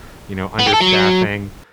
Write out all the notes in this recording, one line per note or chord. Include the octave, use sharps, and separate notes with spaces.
B3
G4
A4
F#3